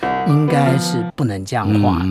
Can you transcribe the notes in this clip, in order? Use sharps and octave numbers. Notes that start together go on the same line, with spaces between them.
C2
D6
B3
F3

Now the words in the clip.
应该是不能这样画的。